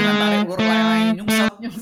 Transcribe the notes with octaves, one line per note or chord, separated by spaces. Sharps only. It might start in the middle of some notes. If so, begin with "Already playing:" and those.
Already playing: G#3
A3
A3